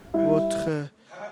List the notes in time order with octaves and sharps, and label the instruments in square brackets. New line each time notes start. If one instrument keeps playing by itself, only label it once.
[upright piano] G3 E4 E5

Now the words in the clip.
votre